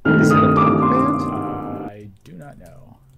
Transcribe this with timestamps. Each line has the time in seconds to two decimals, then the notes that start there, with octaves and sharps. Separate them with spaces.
0.05 G2 D#3 A3 C4 F6
0.30 D#6
0.57 D6
0.82 C6